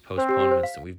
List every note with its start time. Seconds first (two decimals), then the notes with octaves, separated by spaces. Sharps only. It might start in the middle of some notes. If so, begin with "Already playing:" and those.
0.17 C4 C5
0.29 G4
0.41 G4
0.51 C5
0.63 F5